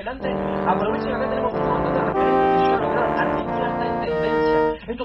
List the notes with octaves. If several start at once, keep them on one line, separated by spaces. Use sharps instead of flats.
D#2 D3 G3
G2 D3 A3
A1 G2 D3 F3 A3
A#2 F3 C4 D#4 G4
D#2 D3 A3 D4 F4
F2 D3 F3 A#3
D#3 A#3 D#4 A#4